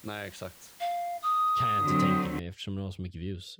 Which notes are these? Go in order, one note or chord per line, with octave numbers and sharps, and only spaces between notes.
F5
D#6
D3 F#3 C4